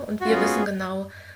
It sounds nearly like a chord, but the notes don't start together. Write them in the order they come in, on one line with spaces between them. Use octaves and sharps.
F#4 F4 C#4 B3 G#4